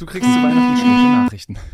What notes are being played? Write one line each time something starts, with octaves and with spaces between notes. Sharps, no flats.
B3
B3
B3